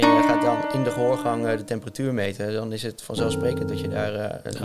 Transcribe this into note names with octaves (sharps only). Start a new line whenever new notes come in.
D4 D#4 C#6
F#2 D#3 C4 A4 A#4 F6